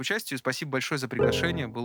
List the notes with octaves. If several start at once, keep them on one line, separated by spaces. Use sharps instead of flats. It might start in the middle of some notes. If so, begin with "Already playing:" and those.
F1 G#4 A#4 C5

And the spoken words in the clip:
участию. Спасибо большое за приглашение. Был